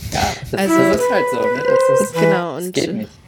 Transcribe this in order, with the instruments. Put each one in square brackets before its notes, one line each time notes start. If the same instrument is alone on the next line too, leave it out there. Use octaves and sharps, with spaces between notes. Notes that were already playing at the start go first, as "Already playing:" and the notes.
[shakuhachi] E4
B4
[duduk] C5
[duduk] E3 [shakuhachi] B4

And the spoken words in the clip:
Ja, das, also, das ist halt so, ne? Das ist, genau, und das.